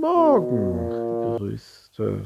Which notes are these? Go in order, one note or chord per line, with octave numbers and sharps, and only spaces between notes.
B2
A#2